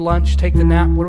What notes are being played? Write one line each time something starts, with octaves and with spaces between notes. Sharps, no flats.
C#2
C#2 E3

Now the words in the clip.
lunch, take the nap. What are